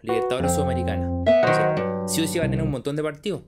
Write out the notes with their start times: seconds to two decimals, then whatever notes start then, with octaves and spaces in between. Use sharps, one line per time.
0.09 F#4 B4
0.40 F2 C4
1.26 B3 E5
1.43 D#3 F#3 C5 D#5 F#5
1.77 G2 F#3
2.42 C2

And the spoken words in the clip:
Libertadores Sudamericana. Entonces, sí o sí va a tener un montón de partidos.